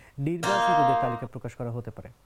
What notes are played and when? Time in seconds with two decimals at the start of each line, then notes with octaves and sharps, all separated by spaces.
0.43 A#3 D#4 F4